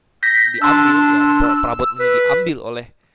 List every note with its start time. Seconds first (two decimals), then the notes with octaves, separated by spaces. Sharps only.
0.23 G6 A#6 B6
0.62 D4 A5 C6 E6
1.44 E6
1.99 B4